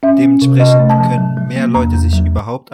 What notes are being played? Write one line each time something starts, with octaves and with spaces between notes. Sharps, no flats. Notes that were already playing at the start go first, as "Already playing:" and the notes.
C#4 E5
C#4
C3
C3 D#5
A3
A5
F3
F#3
F#3
A#3
E2 A#5
E2
F#3